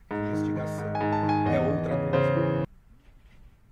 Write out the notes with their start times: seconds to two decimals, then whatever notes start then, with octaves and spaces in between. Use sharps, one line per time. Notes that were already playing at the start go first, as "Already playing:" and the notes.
0.11 G#2
0.33 D#3
0.56 D#3
0.78 G#2
0.95 G#5
1.01 G#2
1.12 A5
1.23 D#3
1.29 G#5
1.46 E2 D#5
1.68 E2
1.91 C#3
2.13 C#3 C5
2.36 E3